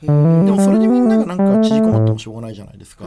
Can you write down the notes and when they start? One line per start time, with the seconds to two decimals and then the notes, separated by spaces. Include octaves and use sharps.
0.08 D3
0.25 E3
0.42 G3
0.58 G3
0.74 A3
0.90 B3
1.06 A3
1.39 G3
1.54 A3
1.71 A3
1.92 A2